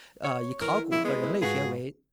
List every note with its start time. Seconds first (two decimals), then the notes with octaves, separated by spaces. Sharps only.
0.25 C#5
0.61 E3 A#4
0.92 F2 C#3 E4
1.05 G#3 B3 B4
1.24 E4
1.42 G#2 F4 F#4 G#4 B4